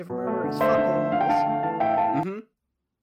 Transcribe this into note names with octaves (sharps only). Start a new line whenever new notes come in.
B2
A3
D3
A3 C5 E5
D3
F3
D3 F5
G5
D3 F5 A5
A3
E3 F5 A5
A2 E5 G5
A2 F5 A5